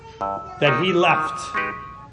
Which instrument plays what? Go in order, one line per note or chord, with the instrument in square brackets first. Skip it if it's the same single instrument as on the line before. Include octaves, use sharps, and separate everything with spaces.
[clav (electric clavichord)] G2 [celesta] E6
[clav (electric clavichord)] D#3 A#3 D#4 G4 [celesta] D#6
[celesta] E6
C#6
[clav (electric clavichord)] D#3 [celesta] D#6
[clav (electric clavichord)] G#3 D#4 G4 B4 [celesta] C#6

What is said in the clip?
that he left